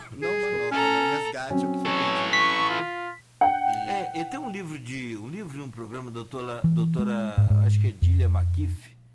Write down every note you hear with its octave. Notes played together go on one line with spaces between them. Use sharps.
G#4
C#4 A4 A#5
F#3 C4 C#4
E3 A4 C#5
C#6 B6
F4
F#5 G5
E3
G#3
G#2
G#2
F2